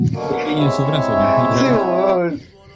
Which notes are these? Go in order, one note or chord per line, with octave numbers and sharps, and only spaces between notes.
B2 D3 F#3 A#3
C3 G#3 E4 C#5 E5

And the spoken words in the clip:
pequeño en su brazo. weón. Sí, weón.